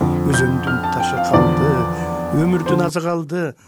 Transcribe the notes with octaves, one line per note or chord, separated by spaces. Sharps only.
F2 D3 F3
G6
F6
A5
G5
F5
E2 D3 F3 D5
D3 F3 C5